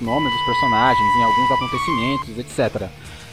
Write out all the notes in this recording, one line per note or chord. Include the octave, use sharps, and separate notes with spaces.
B5
D6
C#6
C6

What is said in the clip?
nomes dos personagens, em alguns acontecimentos, etc.